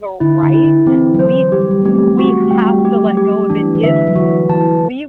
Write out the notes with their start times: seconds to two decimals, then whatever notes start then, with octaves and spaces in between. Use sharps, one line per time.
0.20 D3 E4
0.43 D3
0.54 E4
0.65 D3
0.86 E3 C4
1.14 F#3
1.19 E3 C5
1.52 G3 G4
1.61 F#3
1.71 G3
1.82 B3
1.85 A3 C4 G4
2.19 F#4
2.44 A3
2.51 G3 G5
2.85 A3 G4
3.06 F#3
3.17 G4
3.50 E3 D4
3.75 E3
3.83 D3 E5
4.07 F#3
4.16 E3 F#4
4.49 E3 A5